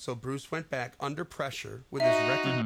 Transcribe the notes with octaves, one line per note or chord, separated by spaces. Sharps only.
D#4 F#4 E5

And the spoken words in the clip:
so Bruce went back under pressure with his record Mm-hmm.